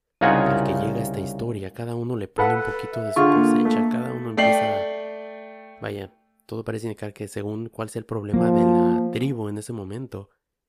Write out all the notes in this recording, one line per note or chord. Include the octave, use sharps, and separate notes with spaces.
C2 C#3 D#4 F4 F#5 G#5
A4 B4 F#5
E5
D3 F4 G#4 C#6
A#3
A3
A3 D5 G5 C7 F#7
F3 A#3